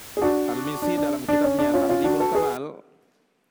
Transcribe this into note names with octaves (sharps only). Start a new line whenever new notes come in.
G#4
D4 F#4
D4
D4
D4
C#4
D4
C#4 F4
C#4 F4
D4 F#4
F#4 A4
G#4 B4